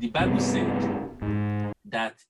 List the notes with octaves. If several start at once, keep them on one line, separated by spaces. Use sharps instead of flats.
G2 C3 B3
G#2